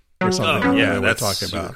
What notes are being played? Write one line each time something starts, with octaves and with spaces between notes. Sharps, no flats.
F#3
B3 C#4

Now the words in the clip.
or something Oh, like yeah, that. that's we're talking super about.